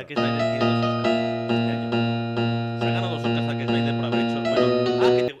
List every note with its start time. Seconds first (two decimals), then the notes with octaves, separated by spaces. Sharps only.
0.16 A#2 D#5
0.40 E5
0.61 A#2 D#5
0.83 D#5
1.04 A#2 E5
1.49 A#2
1.92 A#2
2.37 A#2
2.81 A#2
3.24 A#2
3.68 A#2
4.12 A#2
4.45 E5
4.56 B2 D#5
4.86 F#4
5.01 B2 F#4